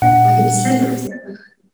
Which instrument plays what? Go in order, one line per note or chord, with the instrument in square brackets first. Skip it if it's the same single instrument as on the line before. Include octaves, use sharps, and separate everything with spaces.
[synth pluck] A#2 D4 [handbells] F#5